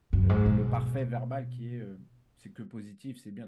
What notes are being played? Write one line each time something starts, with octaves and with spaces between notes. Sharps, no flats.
F#2
G#2
B2